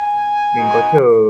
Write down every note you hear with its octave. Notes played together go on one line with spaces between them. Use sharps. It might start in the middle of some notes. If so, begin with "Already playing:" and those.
Already playing: G#5
B3 D#4 F#4